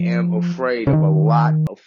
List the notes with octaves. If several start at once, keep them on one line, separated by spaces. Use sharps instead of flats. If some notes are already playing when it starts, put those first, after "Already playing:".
Already playing: F3
C#3
D#3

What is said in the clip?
am afraid of a lot of